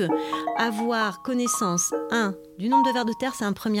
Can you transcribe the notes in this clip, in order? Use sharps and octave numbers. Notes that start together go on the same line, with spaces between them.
D#4 A#4 C#5 G#5
C#6
F5
G#5
G#5
C#6
D#6
C#6
D#6
D#4 A#4 C#5
A#5
C#6
C#6